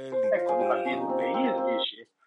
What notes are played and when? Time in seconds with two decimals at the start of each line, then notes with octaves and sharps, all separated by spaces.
0.12 C5
0.24 C5
0.36 F4
0.49 G#4
0.61 G4
0.86 C#4
0.97 D#4
1.09 C4
1.21 A#3
1.34 C4
1.46 C4
1.58 C4